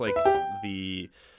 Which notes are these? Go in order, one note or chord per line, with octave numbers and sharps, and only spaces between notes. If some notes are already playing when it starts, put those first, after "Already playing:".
B4
E5
G4
G5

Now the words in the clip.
like the